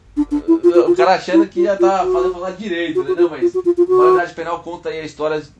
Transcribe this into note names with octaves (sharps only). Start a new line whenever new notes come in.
D4
D4
E4
F4
F4
F4
F#4
E4
F4
F4
F#4
F#4
F#4
F4
F4
F#4
F4
F4
F#4